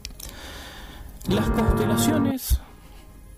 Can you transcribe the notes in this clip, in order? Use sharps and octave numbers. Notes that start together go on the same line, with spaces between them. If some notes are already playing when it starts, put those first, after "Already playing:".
G1 A2 G3 A#3